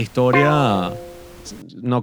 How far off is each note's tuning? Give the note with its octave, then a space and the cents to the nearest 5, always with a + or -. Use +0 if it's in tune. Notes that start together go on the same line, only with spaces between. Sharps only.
F4 +10 C5 -20